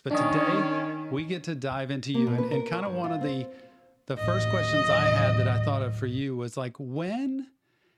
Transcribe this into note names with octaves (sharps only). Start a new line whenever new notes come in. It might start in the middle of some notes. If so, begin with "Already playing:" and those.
D#3 C#4 D4 D#5
A#3
B2
B4
A#4
C#5
G2
F4
C4
A1 D#2 F#3 D#5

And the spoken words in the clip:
But today we get to dive into you and, and kind of one of the the first questions i had that i thought of for you was like when